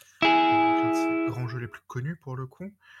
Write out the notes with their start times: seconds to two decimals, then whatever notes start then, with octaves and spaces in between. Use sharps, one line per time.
0.22 E4 G#4